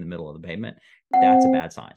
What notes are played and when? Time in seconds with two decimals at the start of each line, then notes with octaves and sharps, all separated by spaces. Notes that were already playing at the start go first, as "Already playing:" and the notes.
1.13 C4 F#5